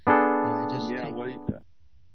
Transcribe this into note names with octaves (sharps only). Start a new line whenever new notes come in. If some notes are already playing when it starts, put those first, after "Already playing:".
B3 D4 G#4 A4